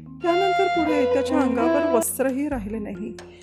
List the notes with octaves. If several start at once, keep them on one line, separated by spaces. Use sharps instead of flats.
F5
B4
C4
E4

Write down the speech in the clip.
त्यानंतर पुढे त्याच्या अंगावर वस्त्रही राहिले नाही.